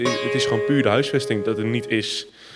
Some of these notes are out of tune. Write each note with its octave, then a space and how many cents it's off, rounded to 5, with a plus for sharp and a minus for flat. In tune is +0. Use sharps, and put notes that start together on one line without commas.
G#3 +0 C#5 -25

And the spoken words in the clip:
het is gewoon puur de huisvesting dat er niet is.